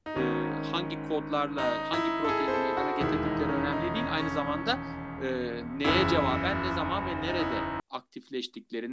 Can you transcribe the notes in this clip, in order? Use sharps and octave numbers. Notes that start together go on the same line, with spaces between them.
D#4
G#1 G#2 D#3 C#4
D#4
E4
A4
G#4
C5
A4
F#4
E1 D#2 D#3 G#3 E4
D#4
C#4
D#4
C#4
C#4
F#1 E2 C#3 E4
D#4
E4
D#4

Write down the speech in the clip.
e, hangi kodlarla hangi protein meydana getirdikleri önemli değil. Aynı zamanda e, neye cevaben ne zaman ve nerede aktifleştikleri,